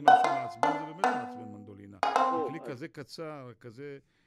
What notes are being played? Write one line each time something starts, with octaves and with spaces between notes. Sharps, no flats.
F#5
F4
D4
B3
G#4
C4